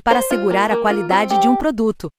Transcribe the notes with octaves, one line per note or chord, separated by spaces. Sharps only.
C5
F4
A#3
A#3
F4
C4
G4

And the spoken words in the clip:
para assegurar a qualidade de um produto,